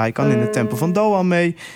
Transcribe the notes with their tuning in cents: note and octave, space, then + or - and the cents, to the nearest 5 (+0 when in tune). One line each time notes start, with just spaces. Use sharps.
G#3 +45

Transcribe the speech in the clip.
Hij kan in het tempo van Doan mee.